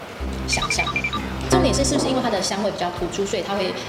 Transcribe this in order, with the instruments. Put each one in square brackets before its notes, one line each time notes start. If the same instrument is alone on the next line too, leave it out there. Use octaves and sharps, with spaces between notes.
[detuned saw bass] C2
C2
[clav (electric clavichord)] C3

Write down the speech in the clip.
想象。重点是是不是因为它的香味比较突出，所以它会